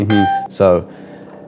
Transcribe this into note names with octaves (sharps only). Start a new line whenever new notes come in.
G5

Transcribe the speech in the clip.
Mm-hmm. So,